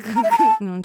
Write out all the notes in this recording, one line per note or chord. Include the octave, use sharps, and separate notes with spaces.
A#5
E5
A#5
A5